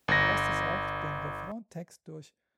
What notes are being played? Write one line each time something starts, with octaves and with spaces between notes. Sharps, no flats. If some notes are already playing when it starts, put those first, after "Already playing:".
G1 A#6